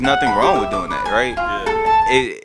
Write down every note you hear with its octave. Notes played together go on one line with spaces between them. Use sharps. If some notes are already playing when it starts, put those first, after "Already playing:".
F#5
B5
G4
E5
D6
B4
G#5
F4
A4
A5
A5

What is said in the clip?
nothing wrong with doing that, right? Yeah. it